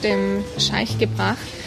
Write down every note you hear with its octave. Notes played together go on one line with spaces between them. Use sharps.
B4
C#2
A2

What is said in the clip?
dem Scheich gebracht.